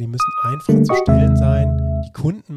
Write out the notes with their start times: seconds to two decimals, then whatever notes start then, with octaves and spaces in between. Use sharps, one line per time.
0.20 D#6
0.69 D3 G3 A3 A#3
0.89 F#4 G4 D#5 C#6
1.07 D#2 C3 G#3 E5